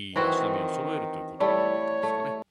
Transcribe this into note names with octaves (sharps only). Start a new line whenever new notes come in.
D#3 E3 C4 F#4
G3 A3 E4 C#5
A3